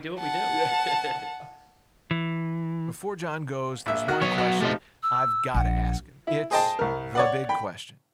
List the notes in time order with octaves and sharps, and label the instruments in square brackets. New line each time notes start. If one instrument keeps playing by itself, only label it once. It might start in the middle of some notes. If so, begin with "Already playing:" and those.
[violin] F#5 A5
[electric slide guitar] E3
[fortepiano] A#1 E5
D#3 F#4 F#6
[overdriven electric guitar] F#3 B3 [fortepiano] C#5
[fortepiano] F#4
[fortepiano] C3 F3 D#4 [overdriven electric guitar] A3 C5
[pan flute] E6
[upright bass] A#1 [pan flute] F#5
[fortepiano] E4
G#4 C5 D#5 G5 A5
C2 A#4
C#5 D5 F#5
G5 B5